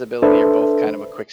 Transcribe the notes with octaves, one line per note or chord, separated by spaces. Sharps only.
D4 A4 B4 C5 E5